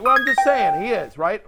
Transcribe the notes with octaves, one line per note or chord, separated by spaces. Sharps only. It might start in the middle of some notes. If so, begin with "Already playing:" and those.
D#6
G#6
A#6
G5